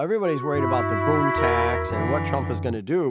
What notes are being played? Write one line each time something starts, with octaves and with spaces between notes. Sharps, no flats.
F#4
G2 E4
E2 A#4
F#2 D3 E3